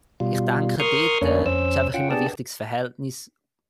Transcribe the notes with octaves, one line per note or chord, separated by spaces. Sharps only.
B2 G3 F4
A#4 C6 C#6 D#6 F6
F2 A#3 C#4 D4 B4 C#5
F2 C#4 C5 E6
C#4 F4 F#5 G5
B3 D4 G4 G#4 A5